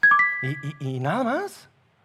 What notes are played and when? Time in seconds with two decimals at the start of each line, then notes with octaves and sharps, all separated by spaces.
0.03 G#6
0.11 D6
0.19 B6